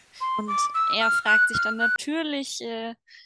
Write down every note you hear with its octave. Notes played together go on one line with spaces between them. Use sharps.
C6
D6
E6
F6
F#6
F6
F#6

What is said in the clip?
Und er fragt sich dann natürlich, äh,